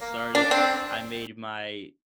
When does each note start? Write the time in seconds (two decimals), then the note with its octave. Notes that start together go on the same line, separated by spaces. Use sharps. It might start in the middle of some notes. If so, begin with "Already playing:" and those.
Already playing: A#3
0.35 D4
0.51 C4